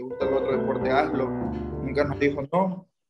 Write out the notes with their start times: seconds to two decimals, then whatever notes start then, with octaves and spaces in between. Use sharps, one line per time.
0.10 B4
0.20 C2 C5
0.41 B4
0.51 B2 A3
0.81 C2 G4
1.11 B2 B3
1.41 D2 F4
1.71 D3 A3
2.01 G2